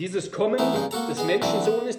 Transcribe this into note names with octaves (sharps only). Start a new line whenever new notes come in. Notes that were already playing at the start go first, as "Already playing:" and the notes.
E3 A3 B3 D#4 E4
G2 C#3 F3 D#4
A#3 F#4 A4 A#5
B3 G#4 D#5
D3 E3 F#3 C4 D4 E4
B3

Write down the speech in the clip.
dieses Kommen des Menschensohnes,